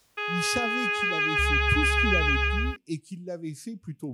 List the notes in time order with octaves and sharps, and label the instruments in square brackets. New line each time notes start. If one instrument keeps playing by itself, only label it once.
[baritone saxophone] G#4
[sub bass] C#2